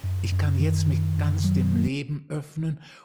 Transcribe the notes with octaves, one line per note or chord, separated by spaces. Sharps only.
F#2
F#2
D#3
D#3
F#2
F#3
A#3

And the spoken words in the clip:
Ich kann jetzt mich ganz dem Leben öffnen